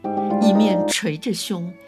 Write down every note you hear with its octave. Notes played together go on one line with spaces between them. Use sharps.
G#2 G4
G4
G3 F4
D4
G#2 D#4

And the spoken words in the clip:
一面捶着胸。”